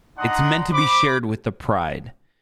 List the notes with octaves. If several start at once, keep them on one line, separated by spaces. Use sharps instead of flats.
D4 D#4 F#5 A#5 C6 D#6
C5 B5 D6